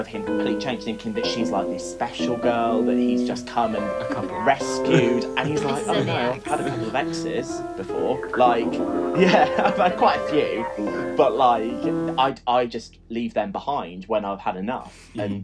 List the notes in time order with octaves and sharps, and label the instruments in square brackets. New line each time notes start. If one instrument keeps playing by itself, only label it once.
[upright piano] A4
[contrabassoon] G#2 [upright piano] B4
[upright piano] B4
[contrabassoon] F2 [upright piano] C5
[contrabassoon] E2
F2
[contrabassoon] E2 [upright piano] D5
[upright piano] D5
[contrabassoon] F2 [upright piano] E5
[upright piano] E5
[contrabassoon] B2
[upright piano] E5
D5
C5
D5
[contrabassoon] C3 [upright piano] C5
[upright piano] A4
A4
G#4
F4
E4
[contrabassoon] E3
E3
[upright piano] E4
F4
G#4
[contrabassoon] F2 [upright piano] A4
[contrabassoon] F2
[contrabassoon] E2 [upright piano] C4
[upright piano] D4
[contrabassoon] F2 [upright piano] E4
[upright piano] F4
[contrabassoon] F2 [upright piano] G#4
[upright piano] C5
C5
D5
C5
E5
D5
C5
D5
[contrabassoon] G#2
[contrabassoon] F2 [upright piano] C5
[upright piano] C4
D4
[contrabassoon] E3 [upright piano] E4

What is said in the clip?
of him completely changed, thinking that she's like this special girl that he's just come and A couple. Yeah. rescued, and he's like, Mrs. oh and no, the I've had a couple of exes before, like. Yeah, I've had quite a few but like I, I just leave them behind when I've had enough and Mhm.